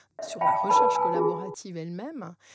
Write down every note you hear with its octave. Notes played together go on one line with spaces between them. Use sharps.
E5
E5 F5 G5 A5 B5
B4 A5 B5
G#5 A5 E6
F4 G#4 G#5